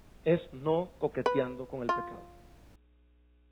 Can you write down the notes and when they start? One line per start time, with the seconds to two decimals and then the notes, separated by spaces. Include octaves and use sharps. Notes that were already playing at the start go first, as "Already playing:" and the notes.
1.26 B4
1.89 F4